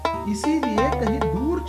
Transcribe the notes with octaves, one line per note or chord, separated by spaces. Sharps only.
E4
D4
D4
C4
B3
A3
A3